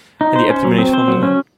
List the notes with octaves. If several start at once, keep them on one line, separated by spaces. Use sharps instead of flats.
D#4
C5
C#4
F#3
C4
C5
F#3
C#4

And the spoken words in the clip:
En die appte me ineens van... eh,